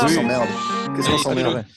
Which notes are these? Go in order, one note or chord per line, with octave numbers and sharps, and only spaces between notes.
G3 A#3
A#2 G#5
G3 A#3 A5
A#2 D6
G3 A#3
C#3
F#3 A#3 C6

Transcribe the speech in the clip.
Qu'est-ce qu'on s'emmerde Qu'est-ce qu'on s'emmerde?